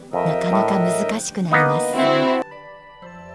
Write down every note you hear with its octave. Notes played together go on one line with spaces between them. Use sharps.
F2 A#4 D#5 E5
A2
A#3 B3 D#4 B4 D#5
D3 C4 E4 F#4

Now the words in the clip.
なかなか難しくなります。